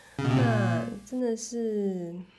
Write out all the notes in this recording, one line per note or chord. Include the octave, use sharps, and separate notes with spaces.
C#3
B2
C3
A#2